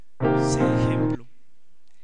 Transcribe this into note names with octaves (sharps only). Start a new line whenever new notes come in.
C3 D#3 A#3 G4
A#2 F3 C4 D#4
D#3